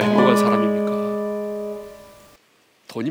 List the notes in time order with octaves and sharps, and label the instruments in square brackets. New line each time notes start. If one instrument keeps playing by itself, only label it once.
[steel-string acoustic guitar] G#3
[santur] D5 B5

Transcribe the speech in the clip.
행복한 사람입니까? 돈이